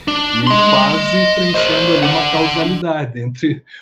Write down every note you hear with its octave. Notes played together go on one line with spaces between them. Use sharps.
D4
D#5 C6
A#4 C5
D4 F#5